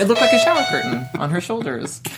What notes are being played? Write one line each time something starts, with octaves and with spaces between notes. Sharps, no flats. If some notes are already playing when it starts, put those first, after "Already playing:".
E5
F#5